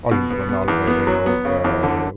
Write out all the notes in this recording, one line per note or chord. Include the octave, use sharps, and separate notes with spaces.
B2
B3
B3
E2
B3
F#3
B3
C#3
E2
D3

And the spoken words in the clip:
aldrende allerede når eh,